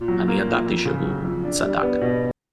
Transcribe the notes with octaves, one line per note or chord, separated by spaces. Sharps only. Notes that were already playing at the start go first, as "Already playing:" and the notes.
Already playing: A#2
F#3
A#3
A#2
F2
C#3
F#3
F2
D4
G3
B3
B2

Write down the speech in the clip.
אני ידעתי שהוא צדק.